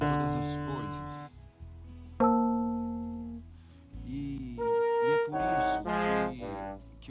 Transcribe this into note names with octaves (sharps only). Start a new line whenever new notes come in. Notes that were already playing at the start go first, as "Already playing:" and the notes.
D3
A#3 C5 A5 E6
A#4
C2 D#4 C#5 F#5
F3 G#3
G2